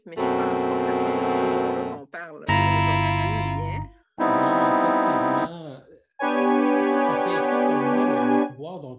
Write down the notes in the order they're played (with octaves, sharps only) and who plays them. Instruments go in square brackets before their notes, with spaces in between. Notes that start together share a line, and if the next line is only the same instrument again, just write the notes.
[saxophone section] F#2 B2 A3 C4
[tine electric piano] G1 A#5 [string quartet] E4 F4
[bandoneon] G3 B3 C4 D#4 E4
[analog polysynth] B3 D4 G4 B4 C#5 G#5